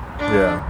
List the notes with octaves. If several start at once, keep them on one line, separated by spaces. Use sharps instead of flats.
D4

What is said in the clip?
Yeah.